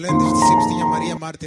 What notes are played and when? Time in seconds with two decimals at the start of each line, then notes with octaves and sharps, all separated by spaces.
0.09 F2 D#3 A#3 C6
0.26 C6
0.42 A#5
0.57 A5
0.81 A#5